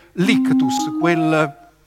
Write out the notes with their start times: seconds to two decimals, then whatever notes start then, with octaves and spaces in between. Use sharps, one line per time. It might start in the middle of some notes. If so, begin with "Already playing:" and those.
0.24 C4
0.62 G#5
0.79 D#4
1.01 F5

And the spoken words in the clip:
l'ictus, quel,